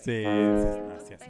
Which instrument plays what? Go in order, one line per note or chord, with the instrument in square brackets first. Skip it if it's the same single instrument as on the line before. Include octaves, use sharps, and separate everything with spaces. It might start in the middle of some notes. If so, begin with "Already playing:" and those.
[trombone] G#2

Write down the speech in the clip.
Sí, sí, 600 no pesos.